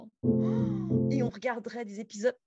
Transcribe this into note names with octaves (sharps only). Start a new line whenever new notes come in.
C3 F3 A3 C4
C2
C3 F3 A3 C4